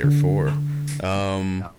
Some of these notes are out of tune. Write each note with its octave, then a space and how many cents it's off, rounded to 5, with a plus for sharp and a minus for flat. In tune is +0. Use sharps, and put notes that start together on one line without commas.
D3 -20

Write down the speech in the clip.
or four. Um,